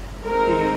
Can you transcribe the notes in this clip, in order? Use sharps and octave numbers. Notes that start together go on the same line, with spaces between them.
G#3 C4 D#4 A#4